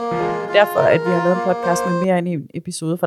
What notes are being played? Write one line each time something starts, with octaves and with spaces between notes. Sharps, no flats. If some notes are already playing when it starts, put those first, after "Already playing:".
Already playing: A#3
F3
G#3 F4
F4
A#4
F4
A#3
C5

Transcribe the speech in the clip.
det er derfor, at vi har lavet en podcast med mere end en episode, for